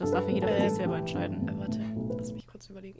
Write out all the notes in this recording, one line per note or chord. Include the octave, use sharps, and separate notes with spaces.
G2 A4
B4
A4
A1 B4
A4
B4
A1 A4
E3 G4
G2
A1
A2
B1
B4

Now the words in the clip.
Das darf ja jeder für Ähm, sich selber entscheiden. Äh, warte, lass mich kurz überlegen.